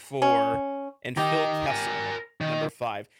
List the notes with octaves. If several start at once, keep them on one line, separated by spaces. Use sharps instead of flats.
C#4
D#3 D#4 G4
A#4 G#5
D#3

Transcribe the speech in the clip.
four, and Phil Kessel, number five.